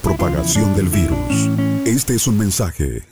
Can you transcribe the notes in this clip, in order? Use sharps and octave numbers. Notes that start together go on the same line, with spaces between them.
E4
E2 C#3 F3 F4
E4
D4
F2 D3 F3
E4
D4
A2 E3 C#4
C#4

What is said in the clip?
propagación del virus. Este es un mensaje